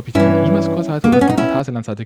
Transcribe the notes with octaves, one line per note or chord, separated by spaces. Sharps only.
G2 E3 C#4 E4
A#3
B3
C#4
D#4
C#4 E4